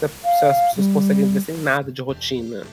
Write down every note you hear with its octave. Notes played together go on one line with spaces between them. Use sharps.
F5
G3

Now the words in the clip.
se, as pessoas conseguem viver sem nada de rotina.